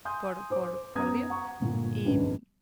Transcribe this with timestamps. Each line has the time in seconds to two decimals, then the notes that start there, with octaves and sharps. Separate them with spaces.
0.05 G#5 C6 D#6 G6
0.50 C5 D6
0.95 F#2 B3 A#5 D#6 G#6
1.30 F#5 A#5 C#6
1.60 G1 A#2 F4
2.05 G#1 C#2 F#2 C4 D4 B4